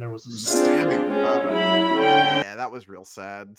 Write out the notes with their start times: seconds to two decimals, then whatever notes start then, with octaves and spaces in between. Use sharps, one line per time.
0.47 C4 D4 F4 G#4
1.08 G#3 C#4
1.49 F#3 E4 B5
1.96 D3 C#4 G5